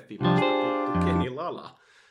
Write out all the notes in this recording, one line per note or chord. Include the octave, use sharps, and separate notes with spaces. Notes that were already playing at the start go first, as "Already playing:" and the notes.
C2 F3 D4 F4 G4
G#4 C5
F2